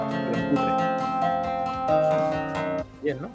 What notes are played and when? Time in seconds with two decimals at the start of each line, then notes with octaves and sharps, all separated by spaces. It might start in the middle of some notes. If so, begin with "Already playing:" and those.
Already playing: C#3 A3 E5
0.11 F3
0.33 F3
0.56 C4
0.78 F3
1.00 C4
1.21 F3 F5
1.44 C4
1.66 C4
1.88 D#3 D#5
2.11 F#2
2.32 F#3
2.55 F#2